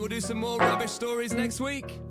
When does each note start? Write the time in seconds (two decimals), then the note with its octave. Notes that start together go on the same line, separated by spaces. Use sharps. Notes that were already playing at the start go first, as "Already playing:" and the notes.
Already playing: F#3
0.59 A2 F3 G#3 C#4 F#4
1.31 A#3